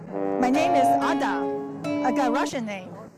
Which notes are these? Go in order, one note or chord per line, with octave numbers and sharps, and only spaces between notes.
G2
A#2 D3 A#3 C#4
G#4 C#5
D4 E4